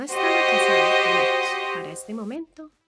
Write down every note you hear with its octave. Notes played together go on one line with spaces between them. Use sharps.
F#4 G4 C5 D#5